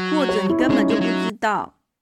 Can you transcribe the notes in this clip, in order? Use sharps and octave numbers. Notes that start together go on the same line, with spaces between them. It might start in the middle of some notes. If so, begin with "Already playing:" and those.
Already playing: F#3
C#5
E4
D#4
G#3 C#4
G#3
F#3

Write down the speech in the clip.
或者你根本就不知道，